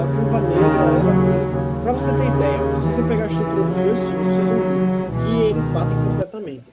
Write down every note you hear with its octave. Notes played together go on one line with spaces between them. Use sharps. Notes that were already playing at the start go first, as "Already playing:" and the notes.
Already playing: D#2 C#3
D#3
F#3
D#2 C#3
C#3
E3
D#2 C#3 E3
F#3
C#2 B2 E3
D#3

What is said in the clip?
A Viúva Negra, ela, ele. Pra você ter ideia, se você pegar a estrutura dos dois filmes, vocês vão ver que eles batem completamente.